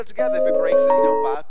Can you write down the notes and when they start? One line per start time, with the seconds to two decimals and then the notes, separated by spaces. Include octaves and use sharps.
0.19 C4 D#5
0.37 C5
0.46 D#4 A4
0.54 C#5
0.72 C4 C#5
0.90 A#5
0.98 A4
1.04 D#4